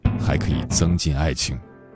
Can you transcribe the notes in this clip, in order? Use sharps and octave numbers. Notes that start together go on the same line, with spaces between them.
G#1 G2 A#2 B3
G2 B2 E3 F3
B1 F2 G#3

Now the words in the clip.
还可以增进爱情，